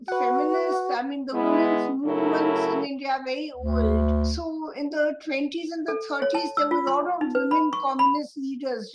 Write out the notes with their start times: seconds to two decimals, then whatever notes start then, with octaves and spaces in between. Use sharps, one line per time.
0.08 F#4 B4 F#5
1.34 G#3 B3 E4
2.06 C#3 F#3 A3 E4 A4 A#4
3.57 D2
5.88 A4
6.22 C#5
6.34 A5
6.57 E6
6.71 F4
6.87 C6
7.21 D#4
7.35 B4
7.51 B5
7.73 C#6
7.99 B5